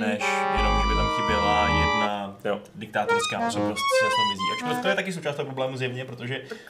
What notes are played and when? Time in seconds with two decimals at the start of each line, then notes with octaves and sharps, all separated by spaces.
0.21 G3 G#4 C#5 G5
0.57 G#1 B5 D6
0.95 D#4 A#4
1.29 D#2
1.68 D4 G#4 A#5
3.08 A#4
3.21 D#6
3.38 A#3
3.50 G#2
3.76 C#6
3.92 C5
4.13 B5
4.39 C6
4.61 B3
4.83 C4